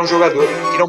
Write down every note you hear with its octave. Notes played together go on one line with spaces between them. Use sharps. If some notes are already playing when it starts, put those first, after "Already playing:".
G3 C4
E3 D4 G4
C#6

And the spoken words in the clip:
é um jogador que não